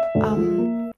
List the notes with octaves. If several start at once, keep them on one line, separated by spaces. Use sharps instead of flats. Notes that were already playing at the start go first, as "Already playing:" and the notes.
Already playing: E5
D2
F3
A#3